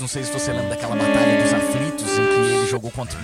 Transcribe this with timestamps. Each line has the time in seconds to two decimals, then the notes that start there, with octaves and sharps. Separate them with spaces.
0.15 D4
0.89 G#3 C#4 D4
2.06 G4